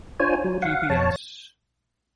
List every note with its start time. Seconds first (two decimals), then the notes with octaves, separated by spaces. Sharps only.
0.20 D4 F4 C5 C#5 G#5
0.44 F#3
0.62 F5 F#5
0.90 F2 C#5 A5